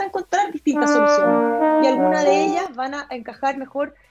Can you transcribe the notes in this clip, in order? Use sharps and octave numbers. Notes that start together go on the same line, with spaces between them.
D4
A#3
D#4
F#3
G4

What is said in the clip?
a encontrar distintas soluciones y algunas de ellas van a encajar mejor